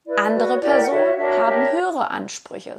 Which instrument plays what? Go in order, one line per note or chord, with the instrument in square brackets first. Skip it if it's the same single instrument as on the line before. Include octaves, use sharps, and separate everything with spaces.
[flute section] E4 B4 D5
F#4 B4
C#5
E4 G4 A#4 D5
F#5
F#4 C#5 E5
D4 F#4 A#4 C#5 E5
D4 G4 A#4 C#5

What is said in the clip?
Andere Personen haben höhere Ansprüche.